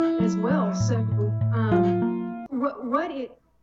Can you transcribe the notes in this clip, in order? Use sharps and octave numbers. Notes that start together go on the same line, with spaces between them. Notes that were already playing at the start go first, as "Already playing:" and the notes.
Already playing: E4
F#3
F#3
A2
A2
A2
F#3 F4
A#3